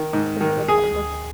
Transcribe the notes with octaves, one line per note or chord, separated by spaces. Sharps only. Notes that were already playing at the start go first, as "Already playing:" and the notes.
Already playing: D#3
G#2
D#3
G#4